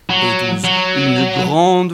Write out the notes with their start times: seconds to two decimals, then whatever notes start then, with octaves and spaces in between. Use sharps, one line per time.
0.10 F#3
0.64 F#3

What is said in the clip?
et 12. Une grande